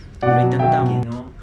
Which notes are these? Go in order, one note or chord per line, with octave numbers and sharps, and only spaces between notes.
B2 D5 F#5
F#3
F#3 E5 G5
B2